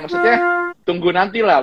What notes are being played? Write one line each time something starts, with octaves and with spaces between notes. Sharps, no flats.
F4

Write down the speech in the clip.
Maksudnya tunggu nanti lah.